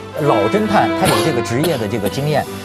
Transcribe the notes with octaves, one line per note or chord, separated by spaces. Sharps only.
E4
E4
F4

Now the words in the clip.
老侦探他有这个职业的这个经验，